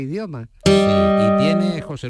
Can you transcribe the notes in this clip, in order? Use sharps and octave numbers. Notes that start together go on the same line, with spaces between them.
G3 D#5